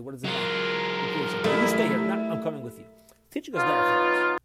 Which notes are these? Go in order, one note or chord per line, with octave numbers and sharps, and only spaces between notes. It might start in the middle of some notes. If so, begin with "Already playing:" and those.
F#3 G#3 F4 A#4
G3 A3 E4
B2 F#3 B3 D#4 F4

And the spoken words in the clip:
What does it matter? Who cares? He said, "Oh, you stay here. Nah, I'm coming with you." Teaching us derech eretz,